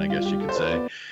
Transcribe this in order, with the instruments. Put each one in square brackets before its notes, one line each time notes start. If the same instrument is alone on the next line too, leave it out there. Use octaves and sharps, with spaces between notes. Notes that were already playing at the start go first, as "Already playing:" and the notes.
Already playing: [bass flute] G3 [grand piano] G4
[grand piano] F4
G4
A4
C5
B4
[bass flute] B3 [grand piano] D5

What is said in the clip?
I guess you could say.